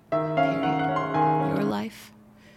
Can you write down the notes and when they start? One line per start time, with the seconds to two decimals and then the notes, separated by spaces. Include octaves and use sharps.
0.12 D#3 E5
0.37 C#4 F5
0.62 D#3 F#5
0.79 F#5
0.89 C#4
0.96 C6
1.14 D#3 G#5
1.40 C#4